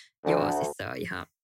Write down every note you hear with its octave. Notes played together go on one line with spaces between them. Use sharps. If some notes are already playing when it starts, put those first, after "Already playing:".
D2